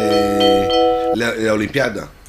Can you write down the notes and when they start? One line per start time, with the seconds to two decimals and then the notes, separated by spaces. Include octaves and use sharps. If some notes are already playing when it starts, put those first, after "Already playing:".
Already playing: E4 B4 D#5 F#5
0.11 E4 B4 D#5 F#5
0.40 E4 B4 D#5 F#5
0.70 E4 B4 D#5 F#5